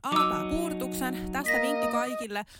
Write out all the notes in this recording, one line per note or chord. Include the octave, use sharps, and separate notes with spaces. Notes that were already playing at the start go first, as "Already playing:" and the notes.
F#3 D#4 D6 E6
A#3 D#5 A#6 B6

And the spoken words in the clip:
alapääpuudutuksen. Tästä vinkki kaikille,